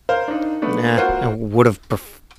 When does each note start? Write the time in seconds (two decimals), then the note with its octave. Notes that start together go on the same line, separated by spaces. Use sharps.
0.09 A#4 C5 F5
0.28 D4 D#4
0.62 A3 B3 D4
0.97 F4 F#4 A#4 C5 F5 F#5